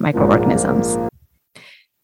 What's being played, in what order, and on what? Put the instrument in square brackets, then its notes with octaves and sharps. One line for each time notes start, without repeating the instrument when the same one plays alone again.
[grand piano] A#1 G#2 F3 [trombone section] A#3